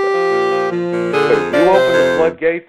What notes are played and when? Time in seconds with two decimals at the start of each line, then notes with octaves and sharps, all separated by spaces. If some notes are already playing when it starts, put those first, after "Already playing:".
Already playing: G4
0.12 F3
0.31 A#2
0.51 F3
0.72 F3
0.93 A#2
1.12 D3 G#4
1.33 F2 G#4
1.53 F3 D5
1.73 C3 C5
1.93 F2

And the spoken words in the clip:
that. But if you open the floodgates